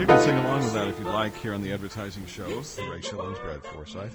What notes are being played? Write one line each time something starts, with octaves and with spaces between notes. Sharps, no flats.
D#4 F4 A4 B4 D#5 F#5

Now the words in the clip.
You can sing along with that if you'd like here on the advertising show. Ray Schillens, Brad Forsythe.